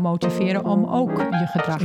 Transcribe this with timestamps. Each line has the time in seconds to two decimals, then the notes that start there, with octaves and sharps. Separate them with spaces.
0.22 F3 A#3 A4 C5 D#5
0.66 F3
1.06 E3 G3 C#4 D#4 G4 G#4
1.19 C#4 A#4 G5
1.32 F5 G5 G#5
1.58 A4 A#4 D5 D#5 F#5 F6